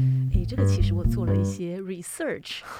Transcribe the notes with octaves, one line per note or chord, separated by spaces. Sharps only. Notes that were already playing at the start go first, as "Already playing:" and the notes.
Already playing: C3
A2
G2
G2
A#2
G2